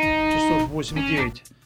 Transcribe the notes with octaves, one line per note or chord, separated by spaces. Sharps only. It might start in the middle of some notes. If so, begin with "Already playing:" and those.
Already playing: D#4
C#4
D4